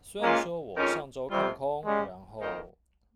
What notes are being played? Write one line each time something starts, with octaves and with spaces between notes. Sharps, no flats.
A#2 G#3 A#3 C#4 F4
F2 D#3 G#3 C#4 F4
F2 C3 F3 G3 C4 F4
C#3 G3 G#3 C#4
F2 D#3 A#3 D#4